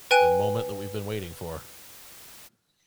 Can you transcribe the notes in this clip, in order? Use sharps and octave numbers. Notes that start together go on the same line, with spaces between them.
B4 G5 G#5 F#6 D7 D#7